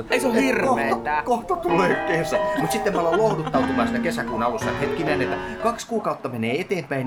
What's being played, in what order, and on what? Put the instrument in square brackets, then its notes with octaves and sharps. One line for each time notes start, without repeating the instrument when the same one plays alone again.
[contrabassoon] B2 [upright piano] A4 A#4
[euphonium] A#2
[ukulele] C#4 A#4 G#5 B5
E4 G4 D#5
D#5 B5
G#4 G5
[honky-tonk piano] A#4
D#3
F2
A#3
B5
B1
A4
F#2
E5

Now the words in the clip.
Ei se että hirveetä. Kohta, kohta tulee kesä. Mutta sitten mä aloin lohduttautumaan siinä kesäkuun alussa, että hetkinen, että kaksi kuukautta menee eteenpäin,